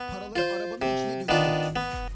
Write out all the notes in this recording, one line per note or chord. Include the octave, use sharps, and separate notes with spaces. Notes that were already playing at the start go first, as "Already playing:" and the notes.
Already playing: B3
F4 C5
C3
D#3 B3 D4 F4
B3